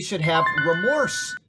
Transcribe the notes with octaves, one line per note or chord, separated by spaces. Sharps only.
C7
C6
A6
F#6